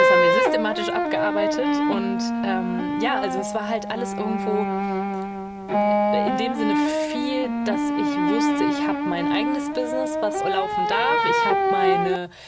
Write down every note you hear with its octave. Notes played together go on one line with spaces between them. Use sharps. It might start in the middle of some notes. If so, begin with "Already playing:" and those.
Already playing: C5
D#4
F4
D#4
D4
A#3
D4
C4
G#3
G3
G#3
C4
D4
D#4
D4
A#3
D4
D4
D#4
G4
G#4
A#4
G4